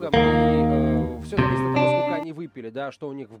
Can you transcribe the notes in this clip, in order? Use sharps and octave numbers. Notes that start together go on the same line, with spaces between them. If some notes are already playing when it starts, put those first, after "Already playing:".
D#2 A#3
C3
D4